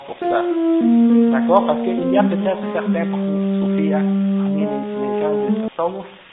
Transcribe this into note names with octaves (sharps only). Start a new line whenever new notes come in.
F4
E4
A#3
A#3
A#3
C4
G3
G#3
G#3
G3
G#3
A3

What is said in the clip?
pour ça. D'accord? Parce qu'il y a peut-être certains parmi, Sophia, parmi les, gens de Tasawwuf